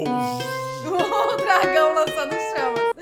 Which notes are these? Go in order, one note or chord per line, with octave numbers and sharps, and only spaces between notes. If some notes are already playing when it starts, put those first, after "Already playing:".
B3
C5
C#5
C#5
F#4
D#5
A4
A#4
A#4